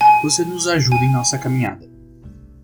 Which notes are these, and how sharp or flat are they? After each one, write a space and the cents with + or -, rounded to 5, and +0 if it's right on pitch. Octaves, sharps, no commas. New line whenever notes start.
G#5 +25
G#5 -5